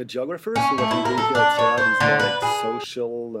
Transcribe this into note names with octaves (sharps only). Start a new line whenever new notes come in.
C#4
A3
E4
A#4
A4
D4
C#5
C5
D3
B4
G#4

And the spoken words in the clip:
a geographer. So what I'm doing here at CIRAD is more like social